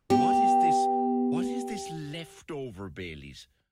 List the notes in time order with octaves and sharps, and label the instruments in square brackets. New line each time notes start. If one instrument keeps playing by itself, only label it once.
[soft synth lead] B3 [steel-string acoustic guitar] G4